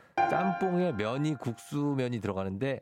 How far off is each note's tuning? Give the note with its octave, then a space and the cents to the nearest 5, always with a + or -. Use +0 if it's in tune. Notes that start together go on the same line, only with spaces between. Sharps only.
F4 +0 G5 +15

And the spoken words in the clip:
짬뽕에 면이 국수면이 들어가는데